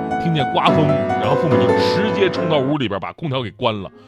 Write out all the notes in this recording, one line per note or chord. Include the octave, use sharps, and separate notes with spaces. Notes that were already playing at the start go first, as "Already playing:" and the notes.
Already playing: F#2 E3 A3 F#5
F#5
F#5
A1 G2 F#3 B3 E5
E5
F#5
C5
B4
A1 G2 F#3 B3 B4
A4
B4
B4
G1 G2 D3 C5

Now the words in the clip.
听见刮风，然后父母就直接冲到屋里边把空调给关了，